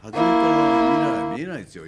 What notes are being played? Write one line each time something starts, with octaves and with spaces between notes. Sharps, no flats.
A#3 E4